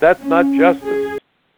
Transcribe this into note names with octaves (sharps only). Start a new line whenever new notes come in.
C#4
G#4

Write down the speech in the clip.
That's not justice.